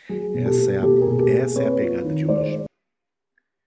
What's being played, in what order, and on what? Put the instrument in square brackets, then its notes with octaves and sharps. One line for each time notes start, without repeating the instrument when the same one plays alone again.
[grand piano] F#3 G#4
B2
G4 A4
A#3
B2 G4 A4
G#4 A#4
B2
G4 A4
A#3
G#4
C4 B4 C#5
F4
D#3
G#3 C5 D5